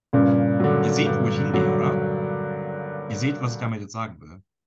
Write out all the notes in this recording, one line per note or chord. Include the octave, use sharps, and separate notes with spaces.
G2 A#2 C#3
D3 F#3
G2
D3 F#3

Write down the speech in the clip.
Ihr seht, wo ich hingehe, oder? Ihr seht, was ich damit jetzt sagen will.